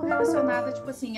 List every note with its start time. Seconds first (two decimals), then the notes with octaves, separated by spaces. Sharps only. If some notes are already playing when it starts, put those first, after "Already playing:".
0.03 E4
0.11 F5
0.20 A#4
0.28 E4
0.36 D5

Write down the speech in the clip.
relacionada, tipo assim,